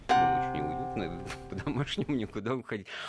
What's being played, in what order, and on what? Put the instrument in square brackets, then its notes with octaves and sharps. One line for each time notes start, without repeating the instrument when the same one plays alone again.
[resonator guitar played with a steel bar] C3 F#5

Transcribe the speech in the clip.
Все было очень уютно, по-домашнему никуда уходить.